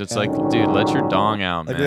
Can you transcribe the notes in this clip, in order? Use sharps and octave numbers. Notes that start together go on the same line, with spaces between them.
A#1 G#2 D3 D#3 F#3 C#4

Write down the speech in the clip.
It's Yeah. like, dude, let your dong out, Like man.